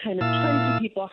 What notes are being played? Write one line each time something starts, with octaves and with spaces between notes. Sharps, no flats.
A#2 E4 F5 A5 E6